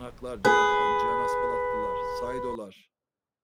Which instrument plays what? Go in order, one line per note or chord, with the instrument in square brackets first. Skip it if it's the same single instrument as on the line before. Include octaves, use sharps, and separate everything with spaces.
[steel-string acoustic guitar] G#4 [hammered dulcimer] B4